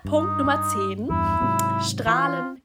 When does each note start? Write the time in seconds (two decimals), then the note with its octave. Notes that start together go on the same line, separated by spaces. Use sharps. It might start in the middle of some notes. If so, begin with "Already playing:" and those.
0.05 G2
0.16 D#4
1.10 E2 G2 E4
1.41 G#2 C3 F#3
2.07 E3 F4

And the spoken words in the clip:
Punkt Nummer 10. Strahlen